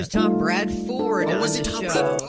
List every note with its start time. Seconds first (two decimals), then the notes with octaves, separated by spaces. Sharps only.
0.14 G3 A3 D#4 F4
0.99 D4 A4
1.21 E4 A#4 D5
1.94 D3 E4 G#4 B4 C#5 F#5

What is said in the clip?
was Tom Bradford. Oh, was on he the Tom show. Bradford?